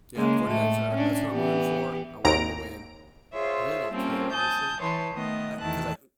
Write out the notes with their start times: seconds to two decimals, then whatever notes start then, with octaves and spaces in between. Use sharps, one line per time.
0.16 C#3 G#3 A#3
0.47 A2 A3
0.94 C#4 D4
1.31 E3 B3 G4
2.24 G#1 D#2 A#5 D7
3.33 F4 G#4 C5 C#5 E5
3.92 F3 G3 A#3 C4 C#4
4.33 G#5 A5 D#6 G6
4.80 E3 B4 C#5 A5 C6
5.14 D#3 A3 B3 D#5
5.59 E2 D#3 E4 A5 F#6